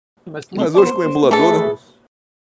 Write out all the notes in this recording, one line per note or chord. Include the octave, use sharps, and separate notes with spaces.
C5
E3 A3 G#4 A4